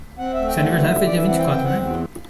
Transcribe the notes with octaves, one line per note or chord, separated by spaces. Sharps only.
C4 F#5
E5
A3
G5
G3 F#5
D3 E5
E3 D5
E5
C4 F#5
G5
C4 G5
F#5
E2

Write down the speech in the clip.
Seu aniversário foi dia 24, né?